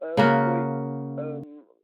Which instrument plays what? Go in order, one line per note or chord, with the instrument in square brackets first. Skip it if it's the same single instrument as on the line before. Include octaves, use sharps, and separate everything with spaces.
[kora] C#3 A#3 F#4